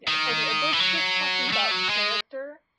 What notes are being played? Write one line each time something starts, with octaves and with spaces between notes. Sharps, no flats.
D#3
E3
F#3
A3
F#3
G#3